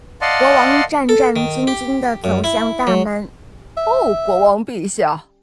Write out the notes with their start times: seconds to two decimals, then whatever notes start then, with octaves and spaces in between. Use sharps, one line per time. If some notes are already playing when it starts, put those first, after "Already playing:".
0.21 D5 D#5 F5 F#5 A5 C6
1.09 A4
1.36 D#3
1.67 G4
2.24 F#2
2.44 E4
2.87 F#3
3.77 E5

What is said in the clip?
国王战战兢兢地走向大门。哦，国王陛下，